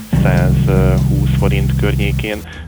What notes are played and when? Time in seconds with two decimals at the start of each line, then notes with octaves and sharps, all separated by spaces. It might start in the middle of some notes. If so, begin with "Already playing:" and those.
0.13 C2 D#3 F#3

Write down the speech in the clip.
120 forint környékén,